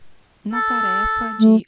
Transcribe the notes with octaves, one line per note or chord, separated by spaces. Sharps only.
A4
A3